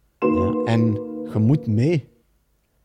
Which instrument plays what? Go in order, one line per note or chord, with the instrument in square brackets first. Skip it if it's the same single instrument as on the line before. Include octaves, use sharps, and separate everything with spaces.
[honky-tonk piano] D#3 A#3 F#4 B4 C6 E7